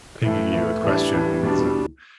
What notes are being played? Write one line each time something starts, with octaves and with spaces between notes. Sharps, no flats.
A2 E3 A3
A2 E3 A3
A2 E3 G3 D4
A2 E3 G3 D4
B2 G3 D4